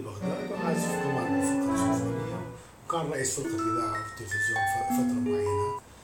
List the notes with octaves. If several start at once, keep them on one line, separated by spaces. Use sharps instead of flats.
B2 F#3 D4 A#6 D7
D3 F3 G3 A#3 D#5 A5
C4 G#4 F#5
C#4 B4
A#1 F#2 A3 C4 E4
E3 A#3
E4
E6
A#6
A6
G5
B3
G#4
B5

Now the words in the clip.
في بغداد وعازف كمان بالفرقة السيمفونيه وكان رئيس فرقة الإذاعة والتلفزيون ف- فترة معينة